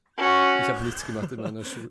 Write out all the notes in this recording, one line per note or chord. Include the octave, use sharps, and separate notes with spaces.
C#4 F#4